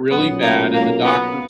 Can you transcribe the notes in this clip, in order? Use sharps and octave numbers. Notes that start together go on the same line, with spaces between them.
B1 A#2 F#3 B3 C#4
A#3
A#3
B3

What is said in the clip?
really bad. And the doctor